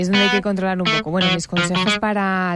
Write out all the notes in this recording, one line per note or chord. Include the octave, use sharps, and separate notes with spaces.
B3
A3
F#3
F3
F#3
G#3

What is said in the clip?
es donde hay que controlar un poco. Bueno, mis consejos para